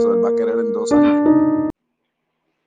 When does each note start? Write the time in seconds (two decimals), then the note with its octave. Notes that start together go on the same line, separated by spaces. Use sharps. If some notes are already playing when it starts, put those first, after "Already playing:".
Already playing: A#3
0.91 D4
1.25 D#4